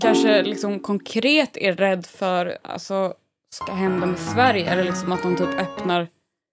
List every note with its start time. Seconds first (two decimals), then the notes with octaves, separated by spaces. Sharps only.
0.02 A#3 C#4 F4 G4 A4
3.61 C6
3.86 F1
3.98 E3
4.27 G#2
4.46 F#7
4.67 F#3
4.90 D#6
5.14 A#4
5.30 C#3
5.43 C#5
5.77 G#3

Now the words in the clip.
kanske liksom konkret är rädd för alltså, ska hända med Sverige? Är det liksom att de typ öppnar